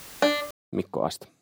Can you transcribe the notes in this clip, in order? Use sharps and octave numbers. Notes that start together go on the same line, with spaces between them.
D4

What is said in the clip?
Mikko Asta?